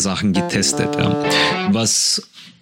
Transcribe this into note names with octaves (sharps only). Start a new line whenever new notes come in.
F3
C#2
D3
A4 C5
F#3 F#5